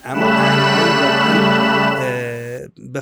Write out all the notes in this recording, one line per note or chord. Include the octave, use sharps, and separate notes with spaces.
C#3 G3 A3 B5 F#6 E7